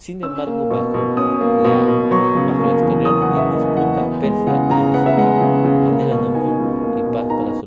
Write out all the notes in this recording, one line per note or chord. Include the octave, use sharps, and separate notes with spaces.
C#4 E6
A#3
B2
B2
C#4 D#6
A#3
B2
B2
F#3 C#6
C#3
A#3
E2
F#3 D#6
F#5
C#3
E5
A#3 D#5
E2 F#5
B3
G#3
C#3 F#5
C#3 A#5
B3 F#5
E5
G#3 F#5
C#3
C#3
A#3
B2
D#4 G#5
C#2
A#3
B2
D#4 A#5